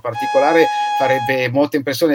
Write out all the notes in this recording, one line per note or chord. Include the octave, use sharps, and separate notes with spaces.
G#5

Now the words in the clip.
particolare, farebbe molta impressione.